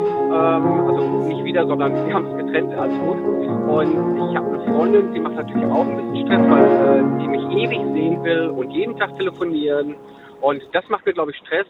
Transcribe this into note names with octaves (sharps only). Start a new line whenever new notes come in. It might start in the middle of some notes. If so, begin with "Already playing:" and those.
Already playing: F3 G#3 G#4
C#3
C#3
F3
C#3
G#3
C#3
C#3
G#3 D#4
G#3
C#3
G#3
G#3 C#4
F3
G#3
A#2
F3
F3
F3
G#3
G#3 A#3
G#3
G#3
A#2
A#3
A#2 C#4
A#2
A#2
A#2 A#3
C#4
D#4
G#3 F4
C#3
C#3
C#3
G#3
C#3
F3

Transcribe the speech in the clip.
Ähm, also nicht wieder, sondern wir haben uns getrennt, alles gut. Und ich habe eine Freundin, die macht natürlich auch ein bisschen Stress, weil äh, die mich ewig sehen will und jeden Tag telefonieren und das macht mir, glaube ich, Stress.